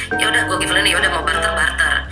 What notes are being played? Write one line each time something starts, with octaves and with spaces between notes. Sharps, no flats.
D3 D#4 A#4 F#5 G6
F4 G#4
G2 E5 G#5